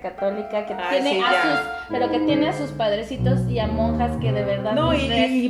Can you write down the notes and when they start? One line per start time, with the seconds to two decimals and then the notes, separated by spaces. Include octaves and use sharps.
0.18 E5 F5 G5
0.68 A#4 F#5
1.25 F4 A4 F5 F#5
1.90 G#2 D#4 E4
2.29 D3 G#3 C5
3.15 B1
3.57 D#2
4.20 C3
4.85 D#2